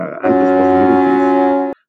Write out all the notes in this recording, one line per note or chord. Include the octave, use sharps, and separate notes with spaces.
F#3 C#4 F4